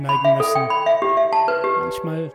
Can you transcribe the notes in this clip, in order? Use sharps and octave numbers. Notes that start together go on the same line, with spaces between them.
B5
E5
A4
G5
B5
E5
G4
E5
A5
B4
G4